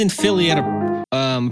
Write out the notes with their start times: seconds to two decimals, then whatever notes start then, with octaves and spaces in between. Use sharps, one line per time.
0.18 G#2 D#4
0.34 D#3
0.50 G#2 G4
0.66 G#2
0.81 F4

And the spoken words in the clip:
in Philly at a um